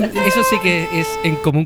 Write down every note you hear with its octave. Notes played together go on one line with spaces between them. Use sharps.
C5
A4